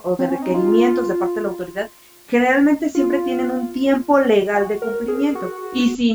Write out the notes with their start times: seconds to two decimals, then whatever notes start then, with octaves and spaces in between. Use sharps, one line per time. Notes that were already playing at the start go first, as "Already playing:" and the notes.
0.19 C4
0.30 C#4
0.42 D#4
0.54 F4
2.95 F4
4.55 F#4
4.82 A#4
5.08 G#4
5.35 F#4